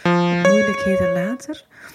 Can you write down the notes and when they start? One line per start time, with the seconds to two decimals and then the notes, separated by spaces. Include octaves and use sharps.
0.05 F3
0.45 C#5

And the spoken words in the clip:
op moeilijkheden later,